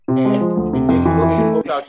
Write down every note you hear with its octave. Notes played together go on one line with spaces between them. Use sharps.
C3
G#3
F3
D2
C3
F2
E3
E4
A3